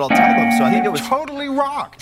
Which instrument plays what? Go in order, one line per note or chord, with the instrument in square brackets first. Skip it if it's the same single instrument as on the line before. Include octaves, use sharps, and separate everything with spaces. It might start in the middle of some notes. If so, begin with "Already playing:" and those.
[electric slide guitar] A#3 C#4 C#5 D#5 F#5 G5